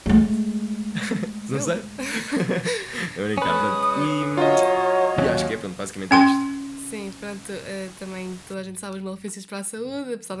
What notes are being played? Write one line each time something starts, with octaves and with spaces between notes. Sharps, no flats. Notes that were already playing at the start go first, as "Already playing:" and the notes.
G#3 A3
C#4 B4 D#6
F#3 F4 C#5 D#5
D#2 F#3 C#4
C#4 G5 C6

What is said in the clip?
Pronto. não sei. é brincar, pronto. E, e acho que é, pronto, basicamente é isto. Sim, pronto, eh, também toda a gente sabe os malefícios para a saúde, apesar de